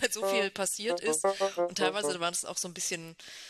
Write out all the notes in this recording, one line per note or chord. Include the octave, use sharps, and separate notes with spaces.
G3
F3
D#3
G3
G3
F3
D#3
D3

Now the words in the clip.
Zeit so viel passiert ist. Und teilweise war es auch so ein bisschen